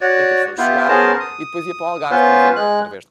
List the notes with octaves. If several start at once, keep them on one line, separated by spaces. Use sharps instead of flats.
F#4 C#5 D5
B3 E4 F4 G4
B3 C#4 G#4 A#4 C5 A5
D#6
B3 C#4 F4 B4 C5
G#3 F#6